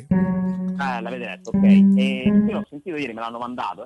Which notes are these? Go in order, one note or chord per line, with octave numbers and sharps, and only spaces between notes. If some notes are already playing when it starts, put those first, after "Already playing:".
F#3
G3
G#3